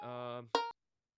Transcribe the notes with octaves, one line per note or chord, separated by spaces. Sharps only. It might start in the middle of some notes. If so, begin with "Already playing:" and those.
Already playing: G#4
A#4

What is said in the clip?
Um,